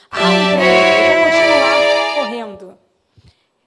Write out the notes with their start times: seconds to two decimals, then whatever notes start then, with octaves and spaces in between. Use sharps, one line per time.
0.15 F#3 G4 D5 E5 A5
0.59 E4 F#4 C5 C#5
1.35 G#4 D5 A#5